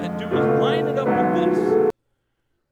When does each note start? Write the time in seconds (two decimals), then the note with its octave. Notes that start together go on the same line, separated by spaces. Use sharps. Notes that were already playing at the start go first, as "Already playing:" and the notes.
Already playing: F2 D3 G#3
0.31 C#2 B2 A3 F4
1.06 G#1 G#2 F#3 B3
1.33 F4
1.45 F#4
1.57 G#4
1.69 A4